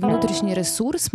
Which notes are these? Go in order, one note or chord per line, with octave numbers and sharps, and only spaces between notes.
B3
E3
E4